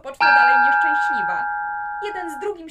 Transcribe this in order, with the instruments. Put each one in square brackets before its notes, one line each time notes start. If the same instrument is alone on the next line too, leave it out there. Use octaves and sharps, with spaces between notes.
[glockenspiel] G#5 A#5 F6 G6 G#6